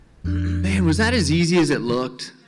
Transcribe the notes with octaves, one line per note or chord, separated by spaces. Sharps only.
F2 D4